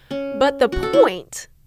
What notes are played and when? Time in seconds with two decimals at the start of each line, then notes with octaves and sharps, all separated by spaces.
0.11 C#4
0.72 F#4
0.83 A4
0.93 E4